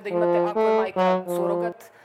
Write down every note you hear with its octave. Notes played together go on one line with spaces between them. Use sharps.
F3
A3
F#3
F3